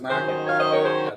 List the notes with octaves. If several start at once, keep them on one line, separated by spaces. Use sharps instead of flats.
D#3 F#3 C#4 G#4 C5
C5 D#5
C#5 F5
C5 D#5
A#4 C#5
G#4 C5